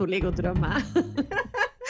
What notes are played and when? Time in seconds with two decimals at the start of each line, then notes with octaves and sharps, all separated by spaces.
0.21 E3
0.33 A2
0.44 F3
0.55 D#3
0.67 G#2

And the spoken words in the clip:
hun ligger og drømmer?